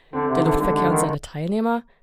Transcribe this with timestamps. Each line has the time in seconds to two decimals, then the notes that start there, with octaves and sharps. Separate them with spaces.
0.13 D3 C4
0.29 C3
0.37 D#3
0.44 D3
0.60 D3 G#3
0.75 D3
0.83 G2
0.90 D#3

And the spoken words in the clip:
der Luftverkehr und seine Teilnehmer